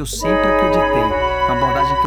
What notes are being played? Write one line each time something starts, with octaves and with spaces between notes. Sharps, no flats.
D#4 G#4 C#5 B5
F#4 C#5